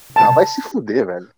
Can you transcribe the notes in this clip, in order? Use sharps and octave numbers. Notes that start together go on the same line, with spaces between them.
A5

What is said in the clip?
Ah, vai se fuder, velho.